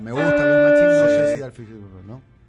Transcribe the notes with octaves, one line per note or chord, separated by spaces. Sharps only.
D4